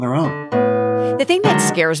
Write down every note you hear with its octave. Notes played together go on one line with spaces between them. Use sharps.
D3
A2 B3
D3 D#3 F#3 G#3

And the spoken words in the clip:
their own. The thing that scares